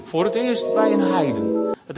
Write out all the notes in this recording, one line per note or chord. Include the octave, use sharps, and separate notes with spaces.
A#4 C5 E5 A#5
F#4 A#4 C5 D#5 C#6
C#4 D#4 A4 C#5 B5
D5
A3 E4 G4 G#4 B4
G#4 D5 A5 E6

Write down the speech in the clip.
Voor het eerst bij een heiden. Het